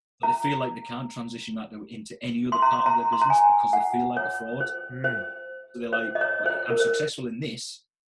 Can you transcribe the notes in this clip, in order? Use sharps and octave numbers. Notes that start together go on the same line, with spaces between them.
A#5
C6
A#5
C6
A#5
C6
A#5
G#5
F#5
C#5
C5
C5
C5
D#5
C#5
C5
C#5
A#4
C5